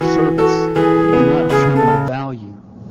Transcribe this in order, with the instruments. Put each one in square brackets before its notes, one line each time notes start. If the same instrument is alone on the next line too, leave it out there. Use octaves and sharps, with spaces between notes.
[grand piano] E3 [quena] F#4
[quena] F#4 [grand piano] A4
[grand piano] E3 [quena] G#4
[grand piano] B3
[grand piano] C#3 [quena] G#4
[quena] A4
[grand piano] C#3